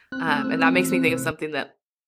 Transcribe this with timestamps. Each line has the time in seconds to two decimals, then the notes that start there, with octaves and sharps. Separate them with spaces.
0.12 C4 F#6
0.27 A3
0.36 E6
0.44 C4
0.59 C4
0.75 E3
0.92 C4
1.08 C3